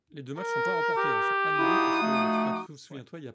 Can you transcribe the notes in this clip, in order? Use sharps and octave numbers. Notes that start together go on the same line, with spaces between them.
A#4
G4
F3 D#4 E4 F#4 D#6
A3